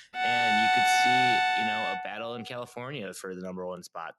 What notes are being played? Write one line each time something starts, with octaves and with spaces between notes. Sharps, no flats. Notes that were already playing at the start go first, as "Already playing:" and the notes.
F#5 A5